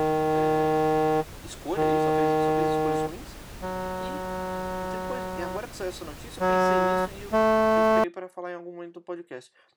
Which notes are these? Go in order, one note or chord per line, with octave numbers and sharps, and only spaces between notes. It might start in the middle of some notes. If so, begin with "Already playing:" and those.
Already playing: D#3
D#3
F#3
F#3
A3